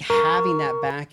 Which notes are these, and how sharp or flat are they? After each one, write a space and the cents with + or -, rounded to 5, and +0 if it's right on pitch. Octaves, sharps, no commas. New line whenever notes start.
A#4 +0 C#6 +20